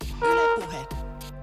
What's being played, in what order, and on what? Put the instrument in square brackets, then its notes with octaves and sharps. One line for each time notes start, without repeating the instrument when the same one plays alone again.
[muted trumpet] A#4